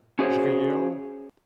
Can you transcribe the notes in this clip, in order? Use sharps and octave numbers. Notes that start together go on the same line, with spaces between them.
C#4 F#4 G#4 C5 C#5